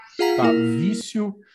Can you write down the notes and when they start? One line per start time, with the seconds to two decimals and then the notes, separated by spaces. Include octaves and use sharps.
0.19 F4 G#4 F5 F#5 A#5 B6
0.42 A#3 E4 A#4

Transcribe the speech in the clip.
Tá, vício,